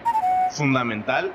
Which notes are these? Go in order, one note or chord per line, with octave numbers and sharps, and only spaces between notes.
A#5
A5
F#5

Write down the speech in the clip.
fundamental?